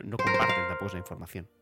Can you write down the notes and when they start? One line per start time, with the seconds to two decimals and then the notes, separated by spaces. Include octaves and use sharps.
0.19 C5
0.27 A#4
0.34 C5
0.42 A#4
0.49 F5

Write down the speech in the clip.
comparten tampoco esa información.